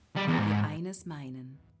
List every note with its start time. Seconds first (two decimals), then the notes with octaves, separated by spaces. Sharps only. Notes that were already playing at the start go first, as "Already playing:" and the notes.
0.16 G3
0.28 E2
0.39 G#2